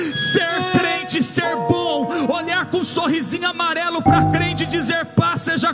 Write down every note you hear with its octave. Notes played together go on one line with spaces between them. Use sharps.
G#6
F#4
A#3 A#4 D5 A#5
G#1 G5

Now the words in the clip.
Ser crente, ser bom, olhar com um sorrisinho amarelo para crente e dizer paz seja